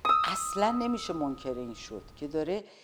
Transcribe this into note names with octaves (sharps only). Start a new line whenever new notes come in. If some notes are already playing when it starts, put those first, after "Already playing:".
D#6 E6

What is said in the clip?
اصلا نمیشه منکر این شد که داره